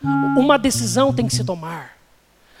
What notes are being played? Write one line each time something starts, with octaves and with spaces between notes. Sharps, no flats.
D3 C#4
A#2
B2
C3
B2